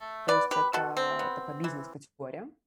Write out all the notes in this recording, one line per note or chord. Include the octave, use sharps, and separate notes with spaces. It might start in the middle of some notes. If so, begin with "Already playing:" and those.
Already playing: A3
B3 B4 D5
G4 B4
B2 F#4 A4
C4
B3
E3